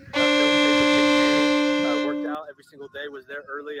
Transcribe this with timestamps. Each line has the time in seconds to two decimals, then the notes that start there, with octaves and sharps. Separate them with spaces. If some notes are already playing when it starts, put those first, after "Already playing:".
0.14 D4 C5